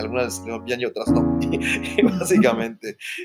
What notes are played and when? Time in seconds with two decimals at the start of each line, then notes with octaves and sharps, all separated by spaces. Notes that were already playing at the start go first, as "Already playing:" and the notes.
Already playing: F#2
1.06 E2 C#3 E3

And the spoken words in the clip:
algunas le salieron bien y otras no. y básicamente